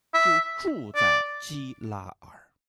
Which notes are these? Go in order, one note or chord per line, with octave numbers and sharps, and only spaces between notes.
E5
D5